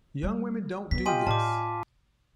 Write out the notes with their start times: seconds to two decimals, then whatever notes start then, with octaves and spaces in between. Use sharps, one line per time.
0.23 G3 A3
0.91 G2 B3 B6
1.06 F4 G4 D#5 G#5 C6 D#7
1.27 A2 D5 F5 G#5 A5 D6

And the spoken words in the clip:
Young women don't do this.